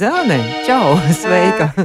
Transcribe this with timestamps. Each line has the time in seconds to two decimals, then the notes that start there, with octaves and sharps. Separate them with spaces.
0.14 D#4 A#4 F#5
1.23 A3 A5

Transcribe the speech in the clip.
Zāne, čau, sveika!